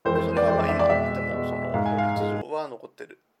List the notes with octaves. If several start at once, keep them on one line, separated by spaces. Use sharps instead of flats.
F2 E3 G#3 C5
C5
D5
F2 E3 G#3 C5
E5
D5
B2 G#3 E5
B2 G#3
G#2 G#3 F5
G#5
F5
G#2 G#3